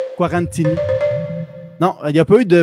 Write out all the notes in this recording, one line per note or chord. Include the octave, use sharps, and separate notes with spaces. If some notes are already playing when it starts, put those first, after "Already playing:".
Already playing: C5
F2
A2
F2
C3
D3 C5
F2
D5
G2
A2 C5
D5
B2
D3
E3
E3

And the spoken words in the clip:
quarantini. Non, il n'y a pas eu de.